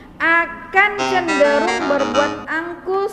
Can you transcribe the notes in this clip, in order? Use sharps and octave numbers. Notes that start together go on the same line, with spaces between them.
C3
G3
A3
A#3
F#2
G#2
G#2